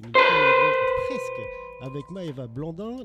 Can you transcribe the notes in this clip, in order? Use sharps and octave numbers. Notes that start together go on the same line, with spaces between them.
B4 C5